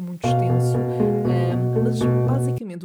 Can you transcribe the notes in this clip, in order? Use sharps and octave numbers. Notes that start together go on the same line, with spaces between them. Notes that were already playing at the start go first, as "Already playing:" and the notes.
B2 F5
B2
B2
G#3
B2
B2
A3
B2
B2